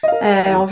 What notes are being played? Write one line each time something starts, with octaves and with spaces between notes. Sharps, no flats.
A#4 D#5 F5